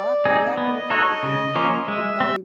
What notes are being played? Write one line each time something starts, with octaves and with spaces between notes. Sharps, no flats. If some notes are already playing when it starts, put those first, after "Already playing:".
Already playing: D5
C4 D#4 G#4
B3 D#5
D#4 F#4 A4 C#5
C#3
F3 A#3 C#4 F4
G#3 E5
C4